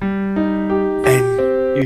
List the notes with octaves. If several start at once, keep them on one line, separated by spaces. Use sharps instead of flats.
G3
D#4
G4
G4
C4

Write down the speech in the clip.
And you